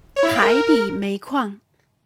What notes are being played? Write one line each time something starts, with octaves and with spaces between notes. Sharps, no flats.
C#5
E4
F5
G5
A#4